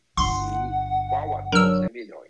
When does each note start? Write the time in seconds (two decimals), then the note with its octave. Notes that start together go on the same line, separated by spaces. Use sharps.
0.17 G1 F#5 C6
1.52 F#3 D4 A#4 E6